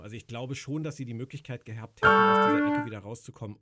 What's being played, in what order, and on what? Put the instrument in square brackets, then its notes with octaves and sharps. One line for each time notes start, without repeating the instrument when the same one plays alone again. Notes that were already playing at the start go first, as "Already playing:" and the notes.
[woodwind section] G3 [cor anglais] A4 [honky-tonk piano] C#6 F6 G6
[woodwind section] D4